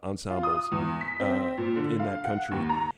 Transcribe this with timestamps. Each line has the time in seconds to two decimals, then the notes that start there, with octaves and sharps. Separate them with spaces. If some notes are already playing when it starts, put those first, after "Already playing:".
0.30 F4
0.43 D#6
0.72 E2
1.01 B6
1.20 C4
1.58 A#2
1.76 D3
1.99 F5
2.24 F#5
2.51 D#2
2.69 A#5